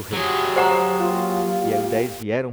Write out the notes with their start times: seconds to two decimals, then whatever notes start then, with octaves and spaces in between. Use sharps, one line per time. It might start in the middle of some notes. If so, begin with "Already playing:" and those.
0.13 D2 F3 F#3 G4 G#4
0.56 C5 F#5 A#5
0.99 A#3 F4 G4